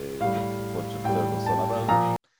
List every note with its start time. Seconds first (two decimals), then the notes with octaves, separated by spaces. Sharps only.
0.20 A2 G3 F5
1.04 A2 G3 G5
1.46 A5
1.88 A#2 F3 A#5